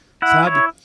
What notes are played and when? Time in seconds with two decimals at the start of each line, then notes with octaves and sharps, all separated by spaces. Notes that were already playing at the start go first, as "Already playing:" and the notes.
0.22 E4 F#5
0.47 E4 C#5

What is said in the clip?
sabe?